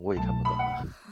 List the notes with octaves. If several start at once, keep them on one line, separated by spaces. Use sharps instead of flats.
C2 B2 F#3 A3 A5
B5
F#5